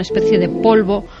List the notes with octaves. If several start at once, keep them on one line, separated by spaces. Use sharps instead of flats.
G#2 E3 A3 C4 A4
F4